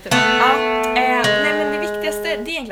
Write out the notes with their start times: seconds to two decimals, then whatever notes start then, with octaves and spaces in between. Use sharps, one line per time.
0.11 A3 B3
1.24 G#3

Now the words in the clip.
till dem? Ja, eh, nej men det viktigaste det är egentligen